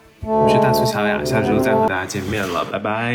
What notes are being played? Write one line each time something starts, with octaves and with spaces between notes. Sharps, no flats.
D2 A3
G#3
D2
G#3
G#3
D2
C3
A3
D2
B3
C3 C4
A3